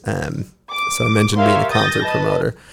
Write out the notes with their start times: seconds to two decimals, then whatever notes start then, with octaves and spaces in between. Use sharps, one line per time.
0.71 D6
1.37 G4 A#4 C#5 E5 F5 C6
1.72 D#6 G6 A6 A#6
2.04 B4 D#5 A5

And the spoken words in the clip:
Um, so I mentioned being a concert promoter.